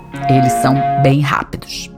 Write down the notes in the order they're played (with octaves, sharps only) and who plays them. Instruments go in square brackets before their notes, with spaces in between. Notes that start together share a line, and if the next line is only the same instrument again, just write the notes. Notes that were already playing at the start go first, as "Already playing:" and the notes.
Already playing: [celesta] A#5
[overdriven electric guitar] C#3
[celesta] F5
[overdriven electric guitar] A#2
[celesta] G#4
[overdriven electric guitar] A#2
[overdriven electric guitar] C#3 [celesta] F5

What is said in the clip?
Eles são bem rápidos.